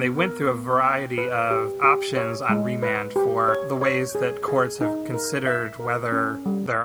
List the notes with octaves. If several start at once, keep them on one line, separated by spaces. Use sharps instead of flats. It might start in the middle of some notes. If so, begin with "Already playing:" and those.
Already playing: B3
A#4
B3
G5
B4
G4
G4
C#5
G#3
B4
G4
C#5
C#5
G#4
G#4
D#4
A#4
E5
A#4
C#4
G3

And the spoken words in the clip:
they went through a variety of options on remand for the ways that courts have considered whether there